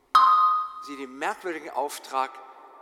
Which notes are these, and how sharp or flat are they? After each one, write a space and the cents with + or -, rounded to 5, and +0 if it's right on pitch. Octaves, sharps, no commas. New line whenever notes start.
C6 +0 D#6 +0